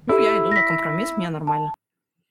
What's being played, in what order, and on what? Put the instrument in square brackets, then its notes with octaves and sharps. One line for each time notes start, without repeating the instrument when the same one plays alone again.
[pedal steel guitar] E4 [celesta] G4 A4
[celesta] A#6 B6
A5